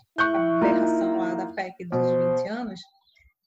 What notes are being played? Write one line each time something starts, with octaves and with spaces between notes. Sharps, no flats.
E4 C#6 F#6 G6
A#3 D#4 F4
B2 C5